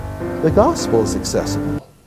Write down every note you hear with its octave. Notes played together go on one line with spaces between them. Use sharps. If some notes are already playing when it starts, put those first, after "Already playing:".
Already playing: G1
G2 F3 C4
G1
G2 F3 C4
G#1
G2 D3